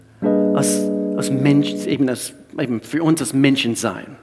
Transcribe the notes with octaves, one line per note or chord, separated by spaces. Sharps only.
G3 A#3 D4 G#4 B4 D#5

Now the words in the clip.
als, als Mensch, eben, als, eben für uns als Menschen sein.